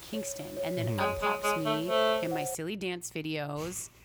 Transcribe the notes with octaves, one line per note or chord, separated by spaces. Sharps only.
C#5
C#5
G#3 C#5
G#3
G#3 C#5
A3
A3 C5
F#5